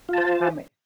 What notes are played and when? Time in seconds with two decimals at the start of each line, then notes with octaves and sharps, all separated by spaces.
0.09 F4
0.13 A5
0.18 C5